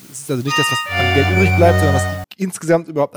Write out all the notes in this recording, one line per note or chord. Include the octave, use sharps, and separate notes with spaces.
A#5 D#6
F#2 D5 F5 F#5
D7
D#5